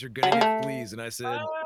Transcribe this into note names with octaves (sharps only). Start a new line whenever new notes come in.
F#3
A#3
A3